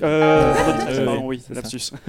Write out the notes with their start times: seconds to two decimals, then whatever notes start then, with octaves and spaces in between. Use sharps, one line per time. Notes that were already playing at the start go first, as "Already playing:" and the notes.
0.22 C#5 D#5 G5 G#5 F6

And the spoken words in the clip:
Euh, vendredi Ouais, 13, ouais, pardon, oui, lapsus.